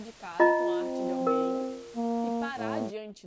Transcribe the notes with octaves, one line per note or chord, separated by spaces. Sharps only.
F4 D#5 A#5
C4
A#4
A#3
A2